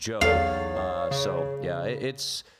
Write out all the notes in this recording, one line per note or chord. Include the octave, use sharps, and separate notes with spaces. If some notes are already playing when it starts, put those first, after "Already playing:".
B1 E2 C#5 F5 A6
C#3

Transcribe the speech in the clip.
Joe. Uh, so yeah, it, it's.